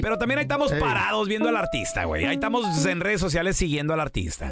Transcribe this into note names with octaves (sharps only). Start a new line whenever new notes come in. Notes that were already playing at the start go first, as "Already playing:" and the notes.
D#5
B2
C3
C#5
B5
D#4
E5
C#4
G#5
C#4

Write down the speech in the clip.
Pero también ahí estamos parados viendo al artista, güey. Ahí estamos en redes sociales siguiendo al artista.